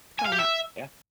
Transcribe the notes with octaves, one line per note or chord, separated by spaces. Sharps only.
G#5
F5
G4
E5